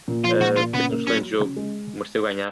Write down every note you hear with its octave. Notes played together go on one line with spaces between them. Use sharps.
A#2
F3 F4
A#2 F#4
A#2 F4
C#3 B3
A#3
F#3 C#4
F#3
C#3
G#3